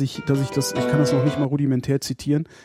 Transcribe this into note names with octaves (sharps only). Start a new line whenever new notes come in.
A#4
G3
B4
B2 A3 B3 F#4
A4 C5 E5
B3 C#4 B4 D6